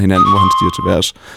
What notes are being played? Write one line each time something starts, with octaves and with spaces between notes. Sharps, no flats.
D#6
C#6
C6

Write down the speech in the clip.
hinanden, hvor han stiger til værs.